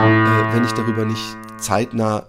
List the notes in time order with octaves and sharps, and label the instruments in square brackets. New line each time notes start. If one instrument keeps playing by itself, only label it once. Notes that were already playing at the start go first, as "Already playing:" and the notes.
Already playing: [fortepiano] A2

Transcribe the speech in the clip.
äh, wenn ich darüber nicht zeitnah